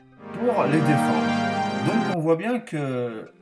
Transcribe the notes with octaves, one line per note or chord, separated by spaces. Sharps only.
G#2 D#3 G3 A#3
G5
F5
C3 F3 G#3 G5
G5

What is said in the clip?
pour les défendre. Donc on voit bien que